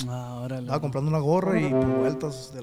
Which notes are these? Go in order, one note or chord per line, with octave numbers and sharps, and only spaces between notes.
E3
A3
F#3
C3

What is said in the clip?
Ah, órale. Andaba comprando una gorra y pues vueltas de